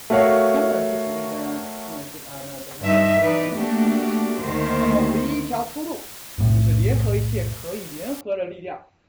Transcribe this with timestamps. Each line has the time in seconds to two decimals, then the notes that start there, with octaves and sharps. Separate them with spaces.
0.10 A3 F#4 A#4 C#5 F5
2.83 G2 D#4 E5
3.19 E3 D#4 B4 D5
3.52 A3 A#3 D4 F#4 G4
4.40 D2 D#3 A#3 C5
6.38 F1 B1 A2 A3